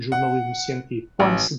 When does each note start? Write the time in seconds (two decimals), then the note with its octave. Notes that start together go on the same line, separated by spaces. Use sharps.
0.12 F#5
1.20 A1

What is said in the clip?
jornalismo científico. Quando se